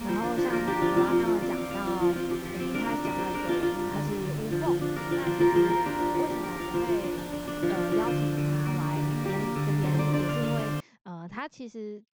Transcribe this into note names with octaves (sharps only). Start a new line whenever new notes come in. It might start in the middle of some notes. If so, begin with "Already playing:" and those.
Already playing: A#3
F3 C5
D4
F3
C5
A#3 A#4
D4 G4
F3 F4
C4 F4
F3
F3
C4 D5
F3 F5
C4 F5
F3 F5
F3 F4
C4 F4
F3 G4
F3
C4
D4 A#4
D4
G3
G3 C5
D4 A#4
D4 F4
D4 F4
G3
D3
D3
D3
D3
F3
F3
D4
D4 A#4
F3 D5
F3 C5
F3 A#4
F3 C5
F3 A#4
D4 G4
F3
F3
D4 G4
D4 A#4
F3 F5
F3 C5
F3
D4
D4
D4
D4
F3 F5
D4
F3
D3 C5
D4
D3
D4
A#3
D4
D3 G4
A#3 A#4
D3 G4
A#3
D3
D3
D3 C5
D3 C5 D5
D4 D5
D3 F5
D3 F5
D3 C5